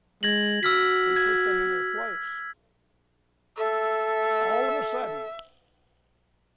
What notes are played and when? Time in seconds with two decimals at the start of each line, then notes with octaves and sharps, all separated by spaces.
0.23 G#3 G#6 A#6 F#7
0.63 F#4 E6 F6 B6
1.16 G#6
3.57 A4 E5